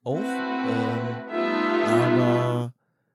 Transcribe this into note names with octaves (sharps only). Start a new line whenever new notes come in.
A3 C4 E4 F#4 B4
G3 A3 B3 D#4 F4 E5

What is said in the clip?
auch. Ähm, aber